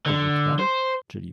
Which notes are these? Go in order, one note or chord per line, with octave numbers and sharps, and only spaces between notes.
D3
C5